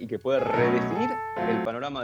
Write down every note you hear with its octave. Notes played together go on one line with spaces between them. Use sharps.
G#4
A4
B2 F#3 A3 C#4 A#4
G#4
A4
F#3 A3 C4 F4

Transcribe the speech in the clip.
y que puede redefinir el panorama